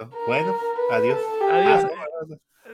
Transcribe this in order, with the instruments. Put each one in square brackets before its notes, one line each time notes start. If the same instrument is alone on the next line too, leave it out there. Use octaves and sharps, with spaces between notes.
[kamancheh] A#4
B4
A4
G4